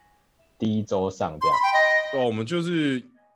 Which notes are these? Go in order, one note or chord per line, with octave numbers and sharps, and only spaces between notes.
C6
B5
G5
D#5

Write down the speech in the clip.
第一周上这样。对，我们就是。